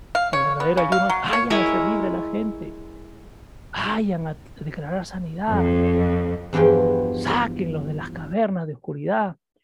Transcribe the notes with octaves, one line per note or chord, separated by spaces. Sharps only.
F5
C#5
B3
C#3
F5
F#3
C#5
G#3 E4 A#4 C#5
F2
E2 G2 E3 F3 G5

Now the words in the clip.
El verdadero ayuno es vayan a ser libre a la gente, vayan a declarar sanidad, sáquenlos de las cavernas de oscuridad,